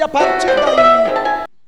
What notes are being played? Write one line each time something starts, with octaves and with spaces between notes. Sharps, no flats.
C3 E3 A3 C#4 F#4
E3 G3 B3 C5
D5
D#5
E3 G3 B3 E5
D#3 G#3 C4
A5
G#5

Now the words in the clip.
a partir daí